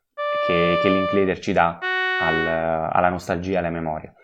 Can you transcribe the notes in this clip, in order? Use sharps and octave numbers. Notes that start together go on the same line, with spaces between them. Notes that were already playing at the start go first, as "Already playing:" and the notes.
D5
F#4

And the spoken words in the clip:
che, che Linklater ci dà al, alla nostalgia e alla memoria.